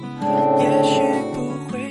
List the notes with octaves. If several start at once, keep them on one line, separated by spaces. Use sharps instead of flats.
A2 C#3 C4 D4